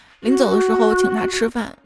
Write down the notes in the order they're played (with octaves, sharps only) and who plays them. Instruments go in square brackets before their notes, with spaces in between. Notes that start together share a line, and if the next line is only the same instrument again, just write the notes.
[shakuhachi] F#4